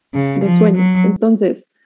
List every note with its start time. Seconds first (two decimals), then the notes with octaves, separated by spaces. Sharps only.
0.14 C#3
0.44 F3
0.77 F#3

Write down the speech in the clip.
de sueño. Entonces,